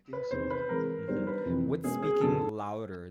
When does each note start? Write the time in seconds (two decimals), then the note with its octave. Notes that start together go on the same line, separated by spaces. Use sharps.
0.13 B4
0.31 E2 C3 D#3 C5
0.50 B4
0.69 E3 G#3 C4 A#4
1.08 D#3 G3 B3 D4 C5
1.27 B4
1.45 F2 C3 E3
1.84 B2 G#3 C#4 G#4
2.03 G#4
2.21 F#2 D3 F#3 B3 A4